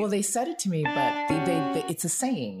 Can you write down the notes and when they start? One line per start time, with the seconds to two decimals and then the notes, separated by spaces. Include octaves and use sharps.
0.85 D4 A5
1.30 C#4 F#4 G4